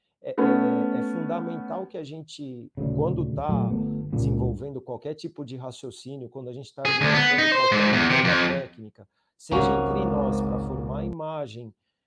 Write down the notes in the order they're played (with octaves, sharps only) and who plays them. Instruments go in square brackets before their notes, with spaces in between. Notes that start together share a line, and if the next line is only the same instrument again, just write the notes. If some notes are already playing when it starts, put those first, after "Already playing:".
[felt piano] A3 B3 C#4
[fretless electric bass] D#1 D2 C#3
A#2 F#3 G3 A3
G1 A3 B3
C#2 G2 A#2 C#3
[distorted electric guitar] G#4
D2
B3
D#4
C5
G#2
E2
C3
F2
[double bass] G#1 [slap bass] C#2 [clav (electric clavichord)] A#3 C#4 F#4